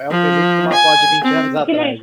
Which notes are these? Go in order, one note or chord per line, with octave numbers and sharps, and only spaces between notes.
F3
G#5
C4